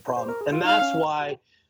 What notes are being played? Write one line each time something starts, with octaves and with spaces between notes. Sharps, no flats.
C5
A#4
G#4
F4
D#4 F5
C#4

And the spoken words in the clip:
problem. And that's why